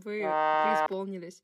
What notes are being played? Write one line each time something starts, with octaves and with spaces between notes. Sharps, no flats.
D#3